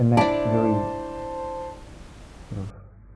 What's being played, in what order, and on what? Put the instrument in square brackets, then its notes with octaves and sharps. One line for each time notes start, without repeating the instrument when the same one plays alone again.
[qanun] D4 E4 [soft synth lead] C5 [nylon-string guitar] D5 [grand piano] A5